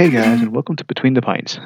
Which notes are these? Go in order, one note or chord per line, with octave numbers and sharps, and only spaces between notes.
F4
B3
F#4
A#3